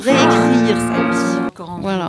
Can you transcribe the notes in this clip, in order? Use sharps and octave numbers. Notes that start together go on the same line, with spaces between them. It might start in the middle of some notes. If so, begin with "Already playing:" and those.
A#2 F3 A3
F3 A#3 C#4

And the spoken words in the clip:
réécrire sa vie. Si on est encore en vie, Voilà.